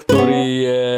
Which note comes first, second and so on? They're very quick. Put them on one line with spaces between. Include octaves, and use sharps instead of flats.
B4 C#4 C#5 B3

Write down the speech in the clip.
ktorý je